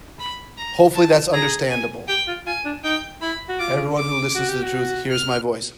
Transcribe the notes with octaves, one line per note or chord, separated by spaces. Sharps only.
B5
A#5
A5
G#4 A#5
G#5
G4 G5
F4
F4 G#5
D4
D#4 G5
E4 B5
F#4
F4 D6
D6
F#4
G4
F#4
F6